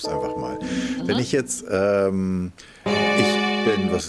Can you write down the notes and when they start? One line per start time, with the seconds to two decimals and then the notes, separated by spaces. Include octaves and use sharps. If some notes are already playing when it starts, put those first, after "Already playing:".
0.04 D#4 A4 B4 D#5 A5
0.61 C2 F#3 B3 C4
2.86 G#3 F#4 D5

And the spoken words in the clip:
es einfach mal. Mhm. Wenn ich jetzt, ähm, ich bin, was